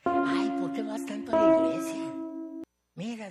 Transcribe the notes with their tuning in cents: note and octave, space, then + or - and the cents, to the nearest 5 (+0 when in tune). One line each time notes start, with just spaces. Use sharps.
C#4 +0 F4 +0
C#4 -20 E4 -30